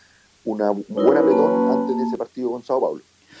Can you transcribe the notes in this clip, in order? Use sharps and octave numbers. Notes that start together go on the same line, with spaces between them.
F#3 C#4 D#4 E4 A#4 B4
A#3 A5